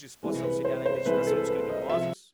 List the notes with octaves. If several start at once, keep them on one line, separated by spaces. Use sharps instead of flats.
C2 C3 E3 G#3
B4
C5
C5
C2 C3 E3 G#3 B4
A4
B4
D#5
C3 F3 E5